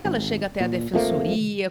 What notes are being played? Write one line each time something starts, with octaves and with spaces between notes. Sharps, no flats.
G#1
A#2
F2 F3 A3 A#3